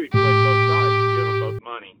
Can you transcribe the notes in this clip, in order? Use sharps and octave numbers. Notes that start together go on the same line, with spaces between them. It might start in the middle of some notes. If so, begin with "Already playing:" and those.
A2 G4